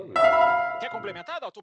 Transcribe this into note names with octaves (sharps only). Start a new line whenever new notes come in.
E5
F5
B5
F5